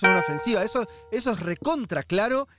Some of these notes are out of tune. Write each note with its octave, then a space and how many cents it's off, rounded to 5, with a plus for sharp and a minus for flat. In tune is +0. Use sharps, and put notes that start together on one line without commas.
A#4 +0 G5 -25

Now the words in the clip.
son una ofensiva. Eso, eso es recontra claro